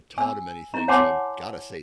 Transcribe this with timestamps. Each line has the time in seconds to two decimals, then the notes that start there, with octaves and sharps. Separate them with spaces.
0.18 G#5 E6
0.74 E4 A#5
0.88 C#5 F#5 G#5 A5 C6 D6